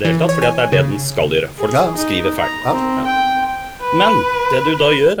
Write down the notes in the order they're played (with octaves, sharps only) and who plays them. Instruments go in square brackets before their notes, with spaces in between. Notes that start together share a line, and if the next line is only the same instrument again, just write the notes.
[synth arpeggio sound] E3
C#5
G#5
C#3
[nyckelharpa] G#4
D#4
A#5
C4
G5
[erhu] B4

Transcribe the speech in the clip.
det hele tatt, fordi at det er det den skal gjøre. Folk Ja. skriver feil. Ja. Men det du da gjør,